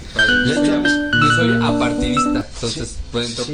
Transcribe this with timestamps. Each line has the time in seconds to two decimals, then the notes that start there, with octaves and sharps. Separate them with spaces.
0.19 G6
0.28 B3 F#6
0.57 D4
0.85 D4 G6
1.13 A#2 F#6
1.22 E6
1.30 F#6
1.41 A#3
1.69 D4
1.98 B3
2.17 E6
2.26 D4